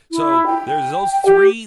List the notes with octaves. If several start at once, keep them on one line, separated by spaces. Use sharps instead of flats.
E4
G5
G4